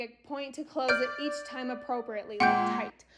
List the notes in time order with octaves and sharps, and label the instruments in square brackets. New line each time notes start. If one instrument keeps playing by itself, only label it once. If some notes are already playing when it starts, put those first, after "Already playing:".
[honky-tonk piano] D5 [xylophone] F6 G6 D7
[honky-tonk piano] A#2 G#3 [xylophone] F#5 G5 G6